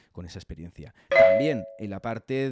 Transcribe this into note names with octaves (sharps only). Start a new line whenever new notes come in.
C#5 E5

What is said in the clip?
con esa experiencia. También en la parte